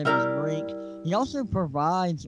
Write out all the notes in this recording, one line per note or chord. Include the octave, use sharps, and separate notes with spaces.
G3 E4 A#4 D5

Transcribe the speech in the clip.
of his break. He also provides